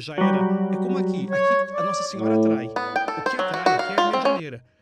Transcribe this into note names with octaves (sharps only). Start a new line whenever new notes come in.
F#3 G3
C#5
D5
A2
B3
G5
A4
C5
F#3
F#4
F#4
F5
F4
C4
C#4